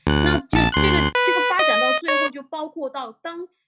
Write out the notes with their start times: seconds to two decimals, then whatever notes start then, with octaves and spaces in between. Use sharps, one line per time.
0.07 D2 F#6
0.53 A#1 A5
0.72 D2 C6 F#6
1.15 B4
1.59 D#5
2.08 C#5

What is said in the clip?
那就这个这个发展到最后，就包括到当。